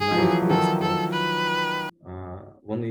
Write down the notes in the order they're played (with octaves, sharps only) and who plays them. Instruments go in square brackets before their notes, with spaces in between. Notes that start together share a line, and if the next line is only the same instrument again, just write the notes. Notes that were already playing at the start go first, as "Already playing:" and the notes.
Already playing: [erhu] G#4
[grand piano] F3
E3 F#3
F#3
[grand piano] D#3 F3 [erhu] A4
[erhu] A4
B4